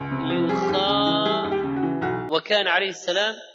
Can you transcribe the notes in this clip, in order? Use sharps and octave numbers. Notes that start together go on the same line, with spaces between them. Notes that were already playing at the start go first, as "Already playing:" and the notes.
Already playing: C#2
C3
F3
G3 G#4
G4
D#2 G#4
C#3
E3
G3 G#4
D#2
G4
C#3
F#4
E3
B1 F#4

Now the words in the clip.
يخا وكان عليه السلام